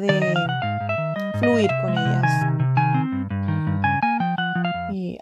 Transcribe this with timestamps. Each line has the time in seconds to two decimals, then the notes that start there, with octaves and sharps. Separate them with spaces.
0.09 D#3 D5
0.22 D#5
0.27 D#3
0.36 F5
0.45 C3 F#5
0.62 G#2 F5
0.80 G#2
0.89 E5
0.98 D#3
1.16 G3 D#5
1.34 G#2
1.43 D#5
1.52 G#2
1.64 F5
1.69 C3 E5
1.88 G#3
1.97 F#5
2.05 C3
2.23 D#3 G#5
2.41 C3
2.60 C3
2.77 D#3 G#5
2.94 C4
3.12 G2
3.30 G2
3.48 D#3
3.67 G2
3.84 C#3 G#5
4.03 A#3 G#5
4.20 F3 G5
4.38 F3 F#5
4.55 F3
4.65 F5
4.74 F2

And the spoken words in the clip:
de fluir con ellas, y